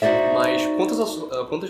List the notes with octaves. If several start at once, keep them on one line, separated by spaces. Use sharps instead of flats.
D#4 F#4 C5 D5 E5